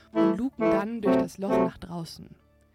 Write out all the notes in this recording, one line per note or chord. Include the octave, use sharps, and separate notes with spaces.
E3 A3 E4
E3 A3 E4
C3 F#3 A3 C4
C3 F#3 A3 C4